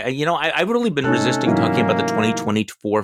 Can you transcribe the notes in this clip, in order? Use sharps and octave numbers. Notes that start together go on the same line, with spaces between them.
C3 A3 C#4 D#4 A4 F#6
G#2 E3 F#3 A#3 A#4 E5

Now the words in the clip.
I you know I, have really been resisting talking about the 2024